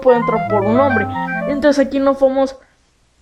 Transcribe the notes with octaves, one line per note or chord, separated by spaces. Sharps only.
E3 A#5
G3 C6
F5
A2 E5
A3 D5
G2 E5
G5
C4
F3 A#5
G5
A3
D5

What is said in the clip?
puede entrar por un hombre entonces aquí no fuimos